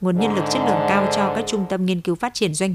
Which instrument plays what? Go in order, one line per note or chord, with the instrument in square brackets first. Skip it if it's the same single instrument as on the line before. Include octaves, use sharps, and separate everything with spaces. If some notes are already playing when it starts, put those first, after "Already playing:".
[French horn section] G#2 D3